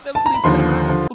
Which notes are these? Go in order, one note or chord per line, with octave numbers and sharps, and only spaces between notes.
A5
A#5
B5
D#2 D3 F3 C6
D3 F3